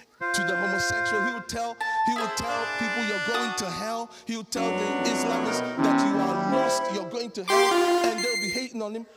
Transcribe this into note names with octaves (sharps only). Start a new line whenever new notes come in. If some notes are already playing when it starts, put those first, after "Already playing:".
F4 C5
A5
E4 G#4 C5
D4
F#4 A5 D#6
F#2 F#3 B3 D4
F2 A2
B2 D#4 A#4
E2 C3 C#4 E4
D#2 G3 C#4
E4 C5
G4 C6 D6
F4
C7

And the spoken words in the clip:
to the homosexual. He will tell, he would tell people you're going to hell. He will tell the Islamists that you are lost, you're going to hell, and they'll be hating on him.